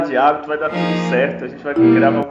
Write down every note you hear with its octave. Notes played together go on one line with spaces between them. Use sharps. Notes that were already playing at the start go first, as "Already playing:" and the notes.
Already playing: D4
F3 A#3 D#4 G#4
B2 G3 A#3 E4